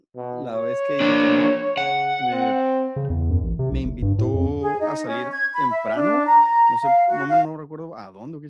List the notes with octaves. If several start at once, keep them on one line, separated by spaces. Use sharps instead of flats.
B2
C#5
A#3 D4
C#3 F#5
C4
C#3
E2
F#2
A1
C3
B1
F#1
G2
A2
F2
G#4
D#4
C#4
G#6
B5
E5
D4
A#5
F5
F#4
F5